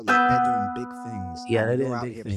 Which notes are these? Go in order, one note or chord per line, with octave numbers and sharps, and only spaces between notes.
B3 B4 E6 G6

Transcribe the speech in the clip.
Like they're doing big things. Yeah, they're doing out big here things.